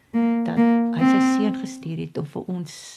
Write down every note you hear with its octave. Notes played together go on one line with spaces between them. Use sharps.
A#3
A#3
C4